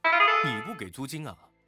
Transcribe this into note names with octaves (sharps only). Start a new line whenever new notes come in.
E4
F4
G#4
A4